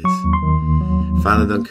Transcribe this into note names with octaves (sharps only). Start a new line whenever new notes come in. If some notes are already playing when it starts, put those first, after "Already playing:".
F#3 C#6
D#2
C6
D#3
D#2
F#3
D#2
F3
A#3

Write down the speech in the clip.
is. Vader, dank